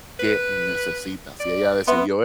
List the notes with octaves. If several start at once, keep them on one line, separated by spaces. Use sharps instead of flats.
B4
D5
B3 B4 E5 C6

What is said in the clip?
qué necesita. Si ella decidió